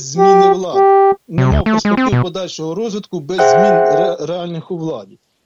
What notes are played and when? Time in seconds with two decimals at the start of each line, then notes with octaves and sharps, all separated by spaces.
0.18 G4
0.74 G4
1.38 C3
1.52 D2
1.66 A3
1.85 G#3
1.97 C4
2.12 B2
3.38 G#4 C5 E5 F#5 G5 F#6